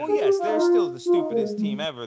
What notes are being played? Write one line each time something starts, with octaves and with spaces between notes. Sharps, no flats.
G#4
G4
F4
D#4
F4
F4
D#4
A#3
G#3
G#3